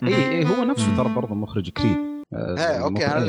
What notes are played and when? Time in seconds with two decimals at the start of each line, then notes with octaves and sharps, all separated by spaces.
0.11 C4
0.45 B3
0.78 A3
1.77 D4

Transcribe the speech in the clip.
اي اي هو نفسه. ترى برضه مخرج Creed. آه، إيه okay أنا اللي.